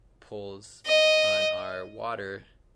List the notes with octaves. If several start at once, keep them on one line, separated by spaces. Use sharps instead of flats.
D#5